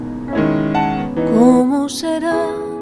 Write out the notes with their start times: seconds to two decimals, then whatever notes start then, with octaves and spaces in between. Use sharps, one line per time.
0.33 D#3 G#3 C#4 E4
0.75 F#5 A5
1.16 E3 B3 D#4